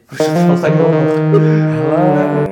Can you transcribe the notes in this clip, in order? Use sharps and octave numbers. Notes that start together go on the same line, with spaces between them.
D#3
F3
D#3
E3
D#3
D3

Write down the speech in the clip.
Proč to trvalo tak dlouho? Hele,